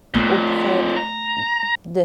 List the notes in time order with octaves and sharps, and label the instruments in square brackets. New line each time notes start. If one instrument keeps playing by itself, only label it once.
[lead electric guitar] F2 A#2 [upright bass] A3 B3
[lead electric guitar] A#5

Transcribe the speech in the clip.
auprès de